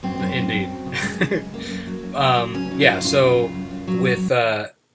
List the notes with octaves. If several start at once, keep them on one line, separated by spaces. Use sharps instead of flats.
F#2 C4
F#2
F#2
F#2
F#3
C#3
F#2 G#3
F#2
C#3
F#2 A#3
F#2
F#3
F#2
C#3
F#3
C#3 C#4
F#3 D#4
D#4
C#3 F4
F#2 F4
C#3
F#2
F#2
F#2
F#3
F#3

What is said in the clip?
Indeed. Um, yeah so with uh,